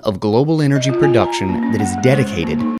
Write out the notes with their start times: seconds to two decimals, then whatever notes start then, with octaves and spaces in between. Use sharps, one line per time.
0.76 D#5
0.89 F4
1.03 G#5
1.24 A#5
1.49 A#3
1.63 C#4
1.80 F#5
1.98 G#3
2.13 C5
2.43 A#3
2.60 D#4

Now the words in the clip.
of global energy production that is dedicated